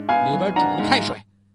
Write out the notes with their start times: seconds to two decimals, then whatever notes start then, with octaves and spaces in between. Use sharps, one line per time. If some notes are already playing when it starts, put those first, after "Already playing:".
Already playing: G#2 D4
0.09 B3 F5 G#5
0.33 F#3
0.56 D4 F#5 A#5
0.80 G#2